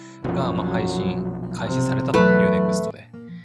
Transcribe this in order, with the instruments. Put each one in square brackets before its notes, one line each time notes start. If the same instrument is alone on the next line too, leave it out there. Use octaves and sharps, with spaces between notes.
[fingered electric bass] B1 F3 [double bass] F#2 F#3
[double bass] C3
[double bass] E2 [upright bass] F#3 [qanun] A3 B4